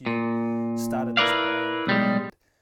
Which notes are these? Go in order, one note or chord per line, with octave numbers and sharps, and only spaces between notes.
A#2
E4 A#4 B4 D5 F5
B1 G3 G#3